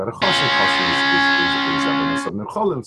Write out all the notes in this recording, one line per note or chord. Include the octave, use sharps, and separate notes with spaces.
C#4 F4